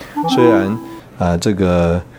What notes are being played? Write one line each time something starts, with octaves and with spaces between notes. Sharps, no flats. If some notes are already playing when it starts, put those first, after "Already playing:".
D4
E3
C4
E4